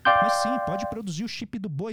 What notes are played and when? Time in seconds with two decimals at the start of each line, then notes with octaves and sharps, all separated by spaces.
0.05 D5 F5 G5 C6 D6 G6